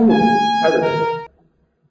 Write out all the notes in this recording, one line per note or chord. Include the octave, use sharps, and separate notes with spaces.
G#5
A#4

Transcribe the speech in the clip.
يمكن. أبدا.